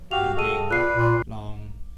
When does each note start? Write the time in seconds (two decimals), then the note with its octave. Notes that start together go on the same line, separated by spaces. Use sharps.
0.11 F#4 G4 F5 F7
0.37 G#4 A4 D#5 D#7
0.71 F4 B4 D5 F#6 C7
0.92 A#2